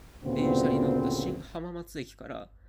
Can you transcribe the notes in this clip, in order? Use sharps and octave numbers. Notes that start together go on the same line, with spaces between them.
D2 A#2 C#3 B3 C4